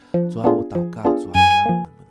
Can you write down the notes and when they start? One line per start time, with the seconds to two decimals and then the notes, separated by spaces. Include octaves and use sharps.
0.14 F3
0.44 B3 D4 F4 G#4
0.75 F3
1.05 B3 D4 F4 G#4
1.34 F#2 G#5
1.66 F3 A#3